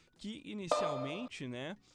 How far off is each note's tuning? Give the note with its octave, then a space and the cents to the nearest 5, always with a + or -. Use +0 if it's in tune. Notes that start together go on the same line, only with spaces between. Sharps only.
D5 +30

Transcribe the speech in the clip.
que inicialmente, né,